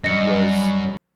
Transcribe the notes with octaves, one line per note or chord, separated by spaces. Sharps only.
F#2 G3 D#5 C#7